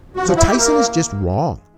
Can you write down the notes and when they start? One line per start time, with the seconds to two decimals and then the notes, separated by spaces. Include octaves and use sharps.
0.16 F#4
0.26 F3
0.37 E4
0.47 G4
0.57 A#3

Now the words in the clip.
So Tyson is just wrong.